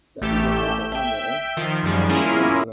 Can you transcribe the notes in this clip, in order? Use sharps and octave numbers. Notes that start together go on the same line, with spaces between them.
A1 A3 G4 E6 G6
E5 G5
D#3 F3
F#2 D#3 F3 G3 G#3
A#3 C#4 E4 F4 G#4 A#4